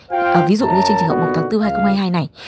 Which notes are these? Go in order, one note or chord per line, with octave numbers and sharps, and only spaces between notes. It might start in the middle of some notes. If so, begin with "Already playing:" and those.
F4 C5 F5 G5
F#2 A5 A#5
A#2 D3 B3 D#4 F#4
C#2 F5